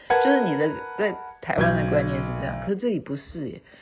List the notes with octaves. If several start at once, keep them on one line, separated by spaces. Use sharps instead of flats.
A#4 B4 F#5 A5 G#6
B1 G6 G#6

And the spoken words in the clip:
就是你的在台湾的观念是这样，可是这里不是耶，